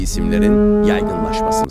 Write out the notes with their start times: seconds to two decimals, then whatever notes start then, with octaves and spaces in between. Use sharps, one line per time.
0.13 G#3
0.96 A3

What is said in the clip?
isimlerin yaygınlaşmasını